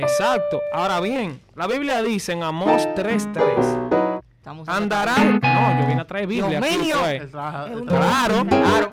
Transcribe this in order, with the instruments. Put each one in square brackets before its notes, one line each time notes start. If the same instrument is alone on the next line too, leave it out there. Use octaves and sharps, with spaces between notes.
[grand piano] D5
[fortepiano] D#4 F4 A4 D#5 G5 A5
G#3
G4 G#4 A#4 B4 D5
B1 F#3 B3 G4
F#3 D#4 E4 F#4 B4 D#5
[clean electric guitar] G#3 B3 G#4 A4
C3 B3 G#5
[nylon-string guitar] F3 A#4
B3
G3
C4 C#4 E4 G#4 A#4 G5
D4 G#4 A#4 B4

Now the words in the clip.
Exacto. Ahora bien, la Biblia dice en Amós 3:3, Estamos andarás, no, yo vine a traer Biblia. Dios aquí Claro, claro.